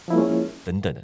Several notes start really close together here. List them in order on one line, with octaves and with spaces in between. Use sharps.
F3 E4 A#3 G#3 C#4